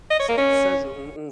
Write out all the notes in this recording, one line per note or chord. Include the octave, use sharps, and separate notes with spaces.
D#5
C#5
A#3
C#4